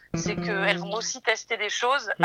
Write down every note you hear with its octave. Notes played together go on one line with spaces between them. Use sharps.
E3
F3
F3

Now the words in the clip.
c'est qu'elles vont aussi tester des choses Mm.